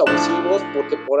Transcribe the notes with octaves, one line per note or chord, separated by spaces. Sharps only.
A2 F3 D4 F#6 E7